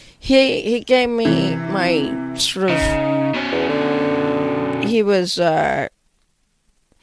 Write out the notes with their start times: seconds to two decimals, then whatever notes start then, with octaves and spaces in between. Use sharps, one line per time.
1.25 C3 E3
2.69 C#3 D#4
3.34 B2 C#4
3.52 E2
3.68 D3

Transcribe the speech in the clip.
he he gave me my sort of he was uh